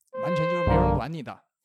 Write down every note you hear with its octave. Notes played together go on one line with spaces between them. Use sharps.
C5
B1 G2 D3 A#3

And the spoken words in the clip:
完全就是没人管你的，